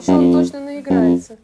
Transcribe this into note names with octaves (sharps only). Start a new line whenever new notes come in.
F#2
F2
F#2
F2